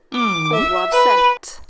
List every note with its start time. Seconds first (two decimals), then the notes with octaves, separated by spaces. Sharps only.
0.15 D6
0.53 E5
0.93 B4